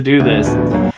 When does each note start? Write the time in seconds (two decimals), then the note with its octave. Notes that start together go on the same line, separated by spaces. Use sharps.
0.20 D2
0.43 D#1 A1 D2 B2
0.71 G2 F#3 A#3